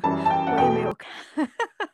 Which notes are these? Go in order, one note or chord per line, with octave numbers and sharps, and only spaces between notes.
F#2 E3 G3 A5
A5
G5
F#5
E2 B2 A3 G5